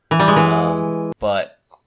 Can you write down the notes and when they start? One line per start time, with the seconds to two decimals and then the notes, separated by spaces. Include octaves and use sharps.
0.11 E3
0.19 G3
0.28 G#3
0.36 E3